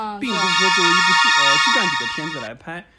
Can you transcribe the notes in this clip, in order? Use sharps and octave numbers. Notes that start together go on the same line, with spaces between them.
A#5 C#6 D#6 F6 A6 A#6